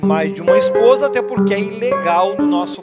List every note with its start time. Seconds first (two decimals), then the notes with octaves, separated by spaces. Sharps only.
0.03 G3
0.48 C5
0.75 G#4
1.37 G3
1.92 C#5
2.39 D4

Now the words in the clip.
mais de uma esposa, até porque é ilegal no nosso